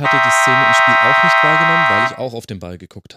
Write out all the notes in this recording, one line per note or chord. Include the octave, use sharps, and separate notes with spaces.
E5 G5 A#5 C6 C#6 D#6